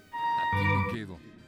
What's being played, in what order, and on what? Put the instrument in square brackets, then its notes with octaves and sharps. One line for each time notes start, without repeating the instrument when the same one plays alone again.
[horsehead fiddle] A#5
[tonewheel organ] G2 B4 D6